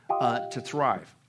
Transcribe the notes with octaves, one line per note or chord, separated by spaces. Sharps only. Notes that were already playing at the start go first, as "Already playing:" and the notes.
F4 G4 D#5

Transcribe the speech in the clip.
uh, to thrive.